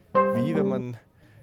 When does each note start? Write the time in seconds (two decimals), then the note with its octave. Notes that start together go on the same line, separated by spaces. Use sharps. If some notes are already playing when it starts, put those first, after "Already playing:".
0.15 G3 C5
0.35 A#3
0.55 G3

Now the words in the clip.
wie wenn man